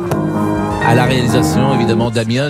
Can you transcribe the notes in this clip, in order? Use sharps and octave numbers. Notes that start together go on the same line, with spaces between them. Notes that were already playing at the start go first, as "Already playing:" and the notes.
Already playing: F3
G#1
G#2
G#3
D#3 A#6
F1
D#2
G#3
F3